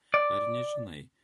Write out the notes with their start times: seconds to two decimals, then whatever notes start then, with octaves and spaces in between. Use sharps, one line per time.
0.14 D5